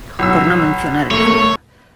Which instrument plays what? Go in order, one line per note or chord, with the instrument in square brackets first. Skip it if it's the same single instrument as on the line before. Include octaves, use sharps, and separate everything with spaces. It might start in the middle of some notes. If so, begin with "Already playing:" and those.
[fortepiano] B1 E6
[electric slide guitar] A3 A#3 [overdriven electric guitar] C#5